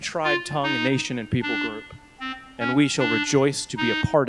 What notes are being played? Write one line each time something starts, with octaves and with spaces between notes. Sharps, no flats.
F4
D#4
D4
C4
C#4
D4
D#4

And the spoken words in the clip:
tribe, tongue, nation, and people group. And we shall rejoice to be a part